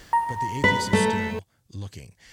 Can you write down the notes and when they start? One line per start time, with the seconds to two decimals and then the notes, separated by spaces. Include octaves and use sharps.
0.13 A#5
0.64 B4
0.93 A3